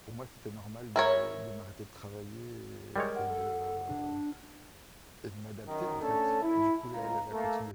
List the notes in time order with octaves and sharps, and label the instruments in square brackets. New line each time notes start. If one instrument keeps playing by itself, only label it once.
[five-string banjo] E4 A#4 C#5
[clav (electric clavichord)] G3 G#3 C#5 [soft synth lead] A#4
[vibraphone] F#5
[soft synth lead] A4
D4
[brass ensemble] F#2 D#3
A3 C#4 D4 A4
E4
C#2 F4 A#5
A3 A#3 A4